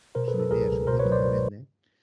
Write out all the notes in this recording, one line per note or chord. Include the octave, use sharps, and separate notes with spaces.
B2 A#4 C5
A4 B4
F#3
A4
C#2 G#4 A#4
C#2
B2 A#4 C5
B4 C#5
F#3
C5 D5